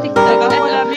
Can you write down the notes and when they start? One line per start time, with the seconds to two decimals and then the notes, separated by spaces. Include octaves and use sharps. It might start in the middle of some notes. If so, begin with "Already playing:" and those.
Already playing: C4 D4
0.16 G3 A#4
0.50 A#4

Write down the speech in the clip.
artista. Tocás por la claro.